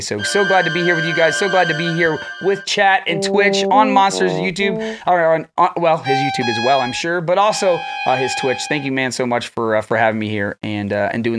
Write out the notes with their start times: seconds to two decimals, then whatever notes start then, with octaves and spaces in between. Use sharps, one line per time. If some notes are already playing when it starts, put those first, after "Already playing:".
0.20 F4 D5 F#6 G6
3.10 G3
3.73 C4
4.11 F#2
4.60 A3
6.05 G5
6.40 G#5
7.49 G5 G#5